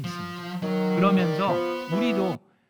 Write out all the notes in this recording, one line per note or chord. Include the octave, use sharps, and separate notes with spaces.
F3
D#3 F#3
G3 D5
F3 B3
E3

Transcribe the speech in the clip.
있습니다. 그러면서 우리도